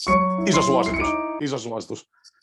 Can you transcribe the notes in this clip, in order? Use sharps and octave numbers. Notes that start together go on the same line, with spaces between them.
F#3 C#6 C#7
E4
C6 C7
E4
C7
C#7
D#4 D6 D7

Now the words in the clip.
iso suositus, iso suositus.